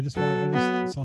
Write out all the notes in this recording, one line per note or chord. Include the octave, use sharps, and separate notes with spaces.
F#3 A4
B3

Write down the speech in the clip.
just want. I just saw